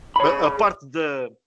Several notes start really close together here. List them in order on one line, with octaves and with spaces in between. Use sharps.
B5 C#5 G#4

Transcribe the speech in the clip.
a, a parte da,